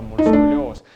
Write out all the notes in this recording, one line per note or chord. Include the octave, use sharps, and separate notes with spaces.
D#4
A3
D4